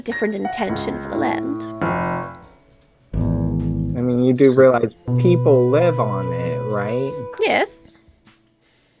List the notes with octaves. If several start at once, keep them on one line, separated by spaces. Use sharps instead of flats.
A#6
F#5
C#2
A2
F1
G#1 E2
B2 B4